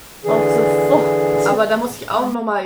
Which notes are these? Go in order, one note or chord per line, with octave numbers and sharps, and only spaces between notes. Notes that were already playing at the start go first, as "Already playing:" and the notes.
D3 E3 G#4